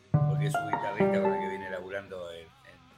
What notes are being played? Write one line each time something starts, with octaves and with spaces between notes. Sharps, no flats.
D3
F5
A#5
G3
A5